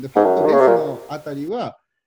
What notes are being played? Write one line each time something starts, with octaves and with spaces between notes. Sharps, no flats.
G#2
F#2
D#3
C#3
C3
A#2